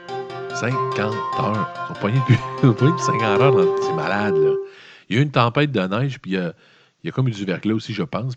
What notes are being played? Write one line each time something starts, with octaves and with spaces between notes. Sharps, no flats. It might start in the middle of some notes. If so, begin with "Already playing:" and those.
Already playing: F3
G4
F3 G4
F4
C3 F4
G4
F3 A#4
G4
F3 F4
F4
F3 D4
C4
C3 C4
C4
C3 F4
F4
G3 G4
A#4
G4
A#2 G4
G4
G3 G4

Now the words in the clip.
50 heures. Ils sont pognés depuis, 50 heures. Dans le... C'est malade, là. Il y a eu une tempête de neige, puis il y a, il y a comme eu du verglas aussi, je pense.